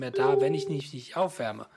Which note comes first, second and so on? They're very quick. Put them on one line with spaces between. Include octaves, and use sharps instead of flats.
G4 G#4 G5